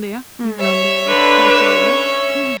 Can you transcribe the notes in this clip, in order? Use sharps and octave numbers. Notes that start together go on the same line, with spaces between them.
C#5 E5
D3 B4
C#4